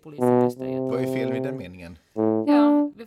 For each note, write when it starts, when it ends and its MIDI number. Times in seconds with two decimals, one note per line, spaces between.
0.20 0.46 47
0.59 1.63 48
2.17 2.41 45
2.47 2.84 62